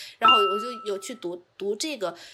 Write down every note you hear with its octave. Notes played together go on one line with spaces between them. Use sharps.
E6 F7